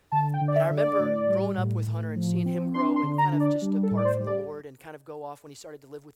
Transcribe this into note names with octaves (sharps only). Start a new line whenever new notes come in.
D3 A5
G5
D3
D5
E5
D3
D5
A2
G3
A2
A2
F3
C4
D4 C6
C6
D3
A#5
D4
D5
G3
A4
A2
D5
C5
G3
D5